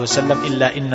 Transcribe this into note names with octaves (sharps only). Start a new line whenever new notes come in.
A#2 F#4
D4